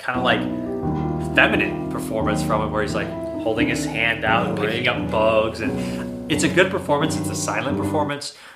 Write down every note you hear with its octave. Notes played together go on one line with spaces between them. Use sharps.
C2 B2 F#3 E4
D#4
E4
G4
D#2 D#3 G3 F#4
F4
E4
D#4
C2 C3 D#3 G3 F4
D#2 D#3 F#3
A2 F3
E4
D#4
D2 C3 D#3 D4
G#2 D#3 F#3
E2 B2 F#3 D4
C#2 B2 F#3
F#2 C#3 F#3 D4
G2 D#3 F#3
G2 D3 G3 D#4
D4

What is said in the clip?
kind of like feminine performance from him, where he's like holding his hand out and picking up bugs, and it's a good performance. It's a silent performance,